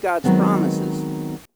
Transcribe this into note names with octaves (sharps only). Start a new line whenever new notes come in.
D#3 F#3 G#3 B3 C4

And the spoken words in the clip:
God's promises,